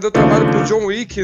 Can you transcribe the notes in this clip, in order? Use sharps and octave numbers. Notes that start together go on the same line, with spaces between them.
D#2 C#3 F3 A3 D4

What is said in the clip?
deu trabalho pro John Wick,